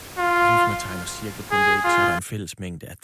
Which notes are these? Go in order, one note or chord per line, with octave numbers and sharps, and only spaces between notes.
F4
G#4
F4